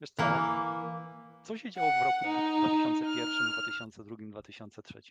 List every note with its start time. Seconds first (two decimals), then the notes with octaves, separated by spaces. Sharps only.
0.19 E3 A#3
1.77 F#5
2.27 D#4
3.07 F6